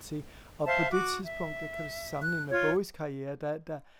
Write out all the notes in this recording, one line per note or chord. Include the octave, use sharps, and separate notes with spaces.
C5 E5 F5 A5
F#4 D6
E5
F#6
F4 C#5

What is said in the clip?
til. Og på det tidspunkt, der kan du sammenligne med Bowies karriere, der, der